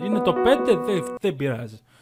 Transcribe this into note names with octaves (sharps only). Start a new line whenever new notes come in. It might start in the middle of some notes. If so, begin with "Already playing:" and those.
Already playing: B3
B3
F#4
B3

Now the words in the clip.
Είναι το 5, δεν, δεν πειράζει.